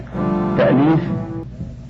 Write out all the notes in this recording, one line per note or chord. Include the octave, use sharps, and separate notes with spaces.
D3 F3 G3 A3
A2 E3